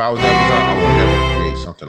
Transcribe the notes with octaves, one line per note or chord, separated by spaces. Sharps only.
C2 C3 E3 F#4
F#4
C2 C3 E3 A4
C5